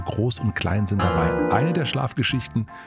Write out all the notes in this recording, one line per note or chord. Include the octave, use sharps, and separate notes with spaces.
A#2 E3 F3 C4 B4 G#5 E6
D4